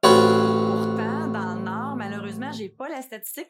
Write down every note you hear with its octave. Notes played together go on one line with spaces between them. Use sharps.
A1 C4 F4 F#4 B4 C#5